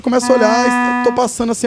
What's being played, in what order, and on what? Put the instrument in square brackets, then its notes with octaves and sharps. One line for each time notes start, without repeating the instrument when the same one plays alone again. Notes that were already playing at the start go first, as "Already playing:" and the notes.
[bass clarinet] B3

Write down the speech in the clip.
começa a olhar, tô passando assim,